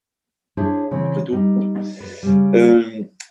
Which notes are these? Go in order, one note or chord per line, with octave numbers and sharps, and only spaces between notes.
D4 E4 G#4 C5 C#5
C#3 E3 C4
G3 D#4
B4
C#3 G3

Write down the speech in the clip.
Après tout? Euh,